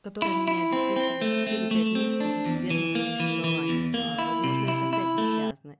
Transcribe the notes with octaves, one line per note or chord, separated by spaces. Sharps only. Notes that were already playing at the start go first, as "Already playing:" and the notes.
E4
E4
C4
C4
A3
A3
A3
C4
D4
E2
E3
A#3
E3
E3
E2
A#3
E4
C3
E4
E4
A3